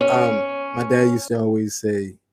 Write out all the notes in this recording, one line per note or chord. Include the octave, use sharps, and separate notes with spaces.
C#4